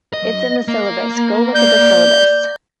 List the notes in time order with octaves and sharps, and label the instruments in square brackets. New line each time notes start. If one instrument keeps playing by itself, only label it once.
[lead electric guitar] D#5
A#3
[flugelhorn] D5 [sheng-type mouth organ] G6